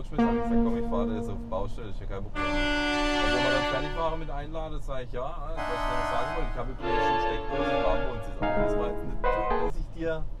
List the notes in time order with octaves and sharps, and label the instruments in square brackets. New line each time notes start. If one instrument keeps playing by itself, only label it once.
[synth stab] A#3
[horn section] F#3 D4
[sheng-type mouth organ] D4 D#4 E5 F#5 G#5 C6
[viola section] D4 F4 A4 A#4 C#5 A5
C#4 D4 A#4 C#5 F5 G#5
[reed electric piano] C2 G#2 D#4 F5 G#5
G#3 E4
B4 C5 D#5 F#5 C6
A#3 G#4 G5 A5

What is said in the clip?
geschmissen. habe ich gesagt, komm, ich fahre das auf die Baustelle, ist ja kein Problem. Und wo wir dann fertig waren mit Einladen, sage ich, ja, was ich da noch sagen wollte, ich habe übrigens schon Steckdose und Lampe und sie so, oh, das war jetzt nicht klug, dass ich dir,